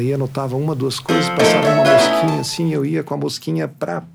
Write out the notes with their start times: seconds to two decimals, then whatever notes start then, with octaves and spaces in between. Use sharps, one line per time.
1.09 F3 C4 A4
1.39 F3 A3 A#3 D#4 A4 C5
1.62 A3 C#5 E5
1.85 F4 B4 C#5 E5
1.98 A3 B3 C#4 D#4 E4
2.28 A5